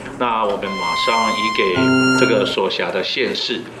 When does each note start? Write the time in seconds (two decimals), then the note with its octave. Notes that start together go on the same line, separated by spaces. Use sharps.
0.66 C6
1.76 C3 F6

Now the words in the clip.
那我们马上移给这个所辖的县市，